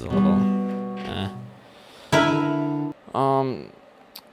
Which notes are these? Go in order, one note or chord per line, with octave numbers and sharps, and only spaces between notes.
B2 G3
D3 E4 A#4 B4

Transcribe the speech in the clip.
a little, eh. Um.